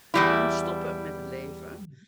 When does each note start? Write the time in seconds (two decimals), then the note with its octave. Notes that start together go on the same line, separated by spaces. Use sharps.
0.14 E2 G3 E4